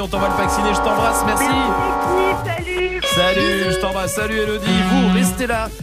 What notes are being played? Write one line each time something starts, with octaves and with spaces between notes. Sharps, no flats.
G3 B3 C#4 D4 A#4
C#5
F#3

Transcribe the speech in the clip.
on t'envoie le vacciné, je t'embrasse, merci. Salut. Salut, Bisous. je t'embrasse. Salut Elodie. Vous, restez là.